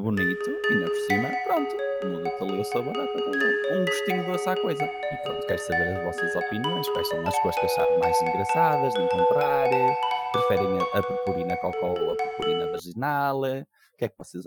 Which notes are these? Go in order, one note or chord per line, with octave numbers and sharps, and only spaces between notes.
G#4 A6
G#4
G#4 A6
G#4
F#5 B6
F#5
G#4
C#5
G#4
F#5
G#4
F#5
G#4
G#4
G#6
G#4 A6
C#5
G#4 B6
F#5
G#4
G#4
F#5
D5
G#4
D5
F#5 A6
G#4
G#4 G#6
F#5
G#4 B5
G#4
B5
D5
A5
F#5
B4 G#5
B4
F#5 A5
F#5
B4 A5
F#5
B4
A5
B4
B4 G#5
F#5
A5
F#5
B5
F#5
B4 D6
F#5
F#5 C#6
B4
F#5
F#5
A4
A4
F#5
A4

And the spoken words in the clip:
bonito, e ainda por cima, pronto, muda-te ali o sabor, dá-te ali um, um gostinho doce à coisa. E pronto, quero saber as vossas opiniões, quais são as coisas que acharam mais engraçadas de encontrar, eh, preferem a, a purpurina cocó ou a purpurina vaginal, eh, o que é que vocês